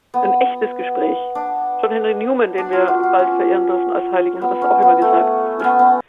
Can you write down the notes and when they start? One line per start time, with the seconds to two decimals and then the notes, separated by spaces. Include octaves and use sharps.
0.14 B3
1.35 D4
2.58 D4
2.73 F4
2.88 F#4
3.03 F4
3.19 C#4
4.42 B3
4.62 C#4
4.82 B3
5.02 A3
5.59 B3 C#4
5.79 B3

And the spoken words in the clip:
Ein echtes Gespräch. John Henry Newman, den wir bald verehren dürfen als Heiligen, hat das auch immer gesagt. Es, ist,